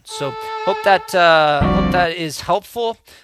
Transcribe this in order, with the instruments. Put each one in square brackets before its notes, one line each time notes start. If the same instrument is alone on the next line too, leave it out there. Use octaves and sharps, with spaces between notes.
[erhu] A4
[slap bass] F1 C2 [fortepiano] D3 F3 F#4 [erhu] D5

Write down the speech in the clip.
So hope that uh, hope that is helpful